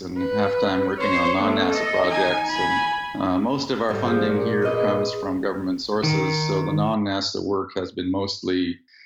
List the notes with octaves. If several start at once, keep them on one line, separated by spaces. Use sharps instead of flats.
B4
C5 C#5
A3 B3
A4 D#5
D#4 G#5
G#5 B5
G#2 G3 A4
F3 G#4
A#2
B4 D#5
D#3